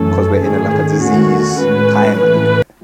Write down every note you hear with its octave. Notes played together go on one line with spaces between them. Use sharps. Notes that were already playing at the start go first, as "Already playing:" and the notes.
Already playing: F#2 E3 A3 C#4 A4
G#2 D#3 A3 C#4 G#4
E2 D#3 A3 C#4 F#4
A2 G#3 C#4 B4
A2 E3 A3 B4